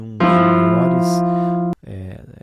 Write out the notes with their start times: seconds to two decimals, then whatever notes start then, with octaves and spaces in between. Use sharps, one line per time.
0.20 F3 E4